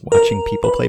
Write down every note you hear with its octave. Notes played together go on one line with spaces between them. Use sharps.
A#4
B4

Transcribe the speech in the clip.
watching people play